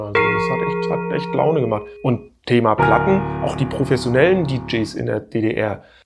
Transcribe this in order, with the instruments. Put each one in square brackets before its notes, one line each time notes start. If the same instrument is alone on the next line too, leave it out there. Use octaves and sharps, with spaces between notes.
[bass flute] F3 [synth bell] G#4 D#7 [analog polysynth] A#4 [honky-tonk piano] C#6 C7
[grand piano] D1 A#4 G#5 F6